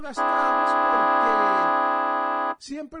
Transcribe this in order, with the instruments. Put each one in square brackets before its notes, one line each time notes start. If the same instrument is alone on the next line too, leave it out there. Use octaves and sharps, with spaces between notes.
[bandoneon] C4 D4 E4 G#4